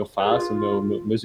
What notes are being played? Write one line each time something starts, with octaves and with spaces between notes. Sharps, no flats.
B4
G#4
F4